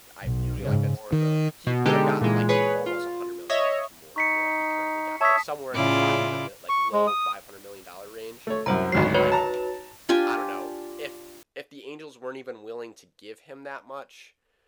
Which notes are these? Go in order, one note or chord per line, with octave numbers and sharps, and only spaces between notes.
B1
G#2 C#3
D#3
B2
D3 G#3 D#4 G4 A4
A#2 E3 G#3
G#4 B4 C#5
F4
C#5 D#5 E5
D#4 C#6 B6 C#7
C#5 E5 A5 D#6 B6
A2 C#3 E4 F4 D5
C#6
G#3
D#6
A3 C#5
C2 F#2 C5 A#5
G#1 D2 F#3 C7
F#4 B4 C#5
A5 A#5
D4 F4 G4 G#5